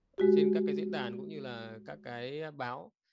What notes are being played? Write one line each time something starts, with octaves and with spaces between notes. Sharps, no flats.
G#3 F#4 G4